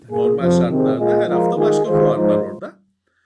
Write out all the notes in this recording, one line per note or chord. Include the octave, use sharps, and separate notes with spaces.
A#2 A#3 G#4
F2 C3 F3
C3 D#3 C4 G#4
A#2 G#3 F4 G#4 D#5
F3 G#3 F4 A#4
D#3 G#3 F4 G#4
D#3 G#3 F4 G#4 C5
G#2 F3 G#3 D#4 C5